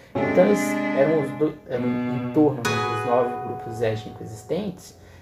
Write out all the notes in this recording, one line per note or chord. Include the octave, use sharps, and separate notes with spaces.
C3 G#3 A3 C#4 D4
B2
F#4 G#4 B4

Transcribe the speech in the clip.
Então eles eram, os do, eram em torno né, dos nove grupos étnicos existentes,